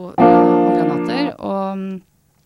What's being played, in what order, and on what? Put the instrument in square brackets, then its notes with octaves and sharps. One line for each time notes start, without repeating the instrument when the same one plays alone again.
[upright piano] F3 A#3 D4 F4